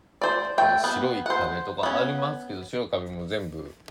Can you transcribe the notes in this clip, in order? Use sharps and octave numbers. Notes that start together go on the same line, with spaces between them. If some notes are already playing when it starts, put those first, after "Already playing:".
C5 D5
A3 G5
B3
C5 F#5
B3 C#4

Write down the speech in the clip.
だか白い壁とかありますけど白い壁も全部